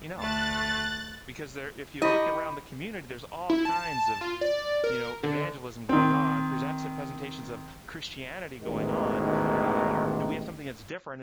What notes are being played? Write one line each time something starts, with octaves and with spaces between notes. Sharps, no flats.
D2 A3 F#6 A6
E4 G4 D#5 B5 C#6
E4
A5
F4
D5
A#4
D3
D#3 C4
A1 D#2 G#2 B2 D#3